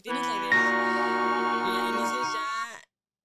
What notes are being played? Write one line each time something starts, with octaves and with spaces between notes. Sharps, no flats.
E3 B3
A#2 D#4 F#4 C#6 F6 A#6